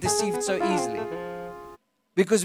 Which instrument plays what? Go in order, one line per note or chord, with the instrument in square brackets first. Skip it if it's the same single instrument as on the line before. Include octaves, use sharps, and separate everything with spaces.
[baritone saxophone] A3 [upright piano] G#4
[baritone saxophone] A3
B3
C4
[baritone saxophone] E4 [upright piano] F4
[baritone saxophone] D4
C4
A3
E3
F3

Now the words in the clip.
deceived so easily. Because